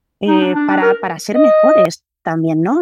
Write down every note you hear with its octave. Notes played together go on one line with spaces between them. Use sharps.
D#4
D4
D4
D4
A#4
D#5